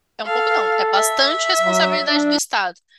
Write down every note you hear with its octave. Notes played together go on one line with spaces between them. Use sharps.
A4 F5
E5
F#3
D4